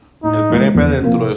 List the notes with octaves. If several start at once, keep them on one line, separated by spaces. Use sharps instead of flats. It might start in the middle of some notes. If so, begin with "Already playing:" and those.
A2 D#4
E3 G#3
E2
C3 F3 A#3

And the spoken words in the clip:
el PNP dentro de